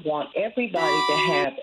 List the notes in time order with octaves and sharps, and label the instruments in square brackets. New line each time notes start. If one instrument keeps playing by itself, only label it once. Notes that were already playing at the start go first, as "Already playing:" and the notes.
[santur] F#4 [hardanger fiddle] B5 D6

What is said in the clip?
want everybody to have